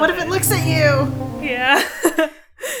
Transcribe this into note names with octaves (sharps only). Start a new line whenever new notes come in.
G#2 D3
C3
C3
C3
C3
A#2
D3
C4
D4
C4
A#3